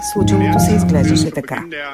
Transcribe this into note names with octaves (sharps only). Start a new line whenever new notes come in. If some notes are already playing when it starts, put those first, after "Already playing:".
Already playing: G#5
G#2 F3
G#5
F2 F3 F5
G#2 D#3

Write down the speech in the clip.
случилото се изглеждаше така.